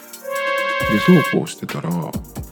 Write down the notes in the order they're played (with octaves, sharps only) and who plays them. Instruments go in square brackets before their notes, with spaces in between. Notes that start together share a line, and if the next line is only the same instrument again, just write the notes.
[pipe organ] C5 C#5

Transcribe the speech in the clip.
で、そうこうしてたら、